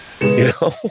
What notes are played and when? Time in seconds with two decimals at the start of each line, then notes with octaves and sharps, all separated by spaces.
0.21 C#3 G#3 B3 C#7 E7